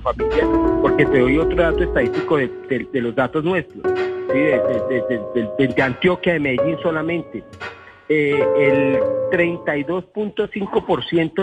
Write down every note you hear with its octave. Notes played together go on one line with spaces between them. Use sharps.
A4
E4
E4
F#4
F#4
F#4
G#4
F#4
G#4
F#4
F#4
C5
D#5
C#5
C5
C#5
A4
C5
A4
C5
C5
C#5